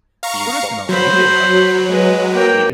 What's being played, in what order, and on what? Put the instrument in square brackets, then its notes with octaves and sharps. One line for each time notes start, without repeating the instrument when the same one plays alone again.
[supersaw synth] F5 A#5 C#6
[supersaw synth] F#3 [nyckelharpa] C5 B5
[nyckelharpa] G#3 B4
A#3 G5